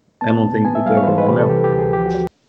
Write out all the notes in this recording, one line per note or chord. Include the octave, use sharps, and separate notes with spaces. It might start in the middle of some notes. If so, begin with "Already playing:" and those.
B3 A5
A#2
B3 G#5
E5
G3 F5
C#5
B4
E3 C5
B4
C3 G4
A4
E3 G4
G4
D2
G#4
F3 G4
F#4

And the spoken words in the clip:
är någonting utöver det vanliga.